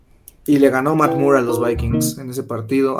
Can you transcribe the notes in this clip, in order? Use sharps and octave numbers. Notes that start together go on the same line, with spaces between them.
E4 B4 G5
E4 F#4 A#4 B4
D2 A#2
C3 D#3 A#3 D#4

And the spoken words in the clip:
Y le ganó Matt Moore a los Vikings en ese partido.